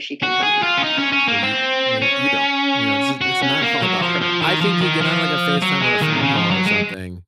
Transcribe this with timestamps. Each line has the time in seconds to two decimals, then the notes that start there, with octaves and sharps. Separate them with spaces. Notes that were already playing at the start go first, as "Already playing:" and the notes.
0.23 F#4
0.43 G#4
0.62 F4
0.77 C#4
0.83 D#4
0.98 C#4
1.12 C#4
1.28 A#3
1.43 C4
2.02 C#4
3.21 F#4
3.43 C#4
3.62 A#3
3.82 F#3
4.02 F3
4.21 F3
4.42 D#3
4.61 F3
4.81 D#3
5.01 F3
5.62 F#3
5.81 G#3
6.01 D#3
6.15 C3
6.22 C#3
6.36 F3
6.51 F#3
6.66 G#3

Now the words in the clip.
she can come here. But you maybe you don't. You know, is it's not all about her. I think you get on like a FaceTime or a phone call or something.